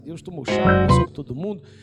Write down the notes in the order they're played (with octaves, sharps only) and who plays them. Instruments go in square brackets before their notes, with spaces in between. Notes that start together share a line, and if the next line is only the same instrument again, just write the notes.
[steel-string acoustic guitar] G#2 G#3 F#4 [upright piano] C#7
[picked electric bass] F#1 F#3 [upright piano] D5 E6 G6
[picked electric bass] D#2 C3 F#3 [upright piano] F4 C6 [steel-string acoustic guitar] B4